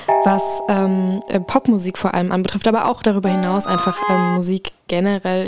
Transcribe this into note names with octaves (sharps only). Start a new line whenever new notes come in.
G4 D#5 E5 G5 G#5 A#5
D4 G5
F4 D#6
G#4 C6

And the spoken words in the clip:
was ähm, äh, Popmusik vor allem anbetrifft, aber auch darüber hinaus einfach ähm, Musik generell.